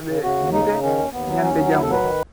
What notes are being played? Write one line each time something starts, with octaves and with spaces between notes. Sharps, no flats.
C#3
C#3 F#4
D#2
C#3 D#4
C#3
D#3 C#4
D#2
D#2 B3
F#3
D#2 C#4
F#3
D#2 E4
A4
F#3 B4
D#3